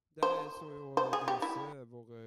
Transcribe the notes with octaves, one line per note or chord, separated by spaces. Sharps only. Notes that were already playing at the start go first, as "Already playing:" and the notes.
C5
C5
G#4
G4
E4